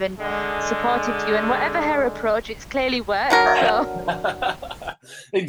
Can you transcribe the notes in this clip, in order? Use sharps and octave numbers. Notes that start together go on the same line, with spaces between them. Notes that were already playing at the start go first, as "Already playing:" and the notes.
D3 G#3
D3 F#3 A#4